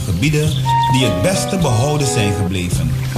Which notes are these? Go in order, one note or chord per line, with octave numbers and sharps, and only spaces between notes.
A#5
C#4 D#5
B3 D5
F#4
B3 G#4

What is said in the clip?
gebieden die het beste behouden zijn gebleven.